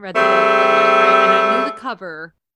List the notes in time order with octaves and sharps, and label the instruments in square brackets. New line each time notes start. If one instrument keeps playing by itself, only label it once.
[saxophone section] G3 A3 C4 G#4